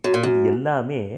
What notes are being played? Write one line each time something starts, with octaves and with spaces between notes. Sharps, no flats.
F#2
A#2
F#2